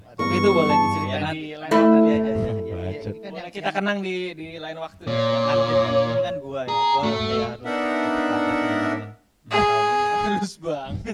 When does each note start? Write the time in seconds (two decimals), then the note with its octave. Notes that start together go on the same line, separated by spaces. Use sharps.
0.19 E2 G2 A#4 C#6
0.69 A5
1.71 A3 E4
5.07 A#2 C#5
6.68 G#4 A#5
7.03 A3 F#4
7.65 B3 D4 D#4 A#4 E5 F#5
9.51 G#4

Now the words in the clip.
Nah, tapi itu boleh Ya, diceritain nanti, di lain waktu nanti ya. aja ya. ya, ya, ini kan Boleh yang- kita kenang di di lain waktu ya, ya. yang urgent kan ini kan gua ya. Gua Mhm. kayak harus dapat pacar sebenarnya. Enggak tahun ini. sih. Harus banget.